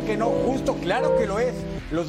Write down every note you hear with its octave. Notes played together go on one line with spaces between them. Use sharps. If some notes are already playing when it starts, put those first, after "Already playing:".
Already playing: D3 G3 A#3 C#4 E4
B4 C#5
E3 G3 A#4 C5